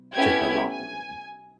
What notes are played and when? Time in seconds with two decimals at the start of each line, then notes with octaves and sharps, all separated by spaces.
0.13 A3 B3 C#4 E4 G4 G#6
0.70 G#5